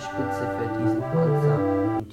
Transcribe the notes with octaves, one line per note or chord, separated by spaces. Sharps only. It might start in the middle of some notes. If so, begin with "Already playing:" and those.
Already playing: G3 D4 G4
G2
A2
A2
C3 G3 E4 G4
E3
D3
D3
G2
A2